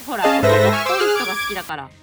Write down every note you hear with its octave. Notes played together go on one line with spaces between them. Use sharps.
C#4 G#4 D#5 F5 A5
G#2 A4 B4 C5 E5 A#6
E5 G#5 C#6 F6
C5 D6 E6
G#4 F6 F#6
D6 G#6 D7